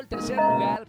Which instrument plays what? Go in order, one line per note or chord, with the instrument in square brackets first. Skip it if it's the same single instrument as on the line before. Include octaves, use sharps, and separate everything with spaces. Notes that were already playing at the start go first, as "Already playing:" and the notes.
[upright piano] G#2 [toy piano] A#4
[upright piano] C#3 [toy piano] D#5 A#5
[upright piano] B2